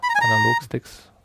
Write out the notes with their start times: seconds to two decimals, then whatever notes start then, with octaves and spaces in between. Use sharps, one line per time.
0.03 B5
0.09 A#5
0.15 G#5
0.21 A#5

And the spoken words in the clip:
Analogsticks